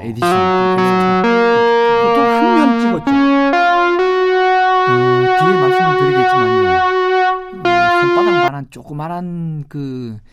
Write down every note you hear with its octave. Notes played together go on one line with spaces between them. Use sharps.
F3
F#3
F#3
A#3
C#4
F4
F#4
F4